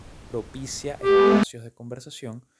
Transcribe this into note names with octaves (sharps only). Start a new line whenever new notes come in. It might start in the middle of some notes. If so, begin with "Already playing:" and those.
G#3 A3 B3 G4